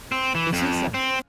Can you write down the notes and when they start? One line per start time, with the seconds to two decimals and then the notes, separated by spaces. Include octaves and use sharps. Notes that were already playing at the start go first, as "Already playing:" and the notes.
0.12 C4
0.35 E3
0.53 F2
0.94 C4